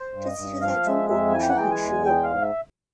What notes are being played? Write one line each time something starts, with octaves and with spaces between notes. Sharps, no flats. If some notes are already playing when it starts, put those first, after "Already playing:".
Already playing: C5
G2
D#5
G2
F3 F5
G#3 E5
F2 E5
E3 G#5
G5
F#5
G#3 G5
G#5
E2
G#3 G5
F5
G#2
E5